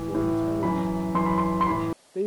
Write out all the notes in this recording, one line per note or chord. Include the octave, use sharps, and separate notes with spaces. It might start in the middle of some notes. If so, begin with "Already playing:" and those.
Already playing: A2 E3
A2 E3
F#2 E3 B5
F#2 E3 C6
B5
C6
C6
A2 E3 B5